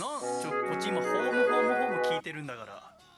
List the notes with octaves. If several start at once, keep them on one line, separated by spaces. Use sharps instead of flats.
B2 C#4
B2
G#4
F#3 C#4 F#4
B2
F#3 D#4 G#4
F#4 B4
B2
F#4 B4
B2 D#4 G#4
B2 F#4 B4
G#3 F#4 B4